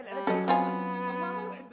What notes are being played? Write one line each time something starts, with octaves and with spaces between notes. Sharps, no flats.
G3
F#3 C#4 A4 D#5
B3 C4 F4 G#5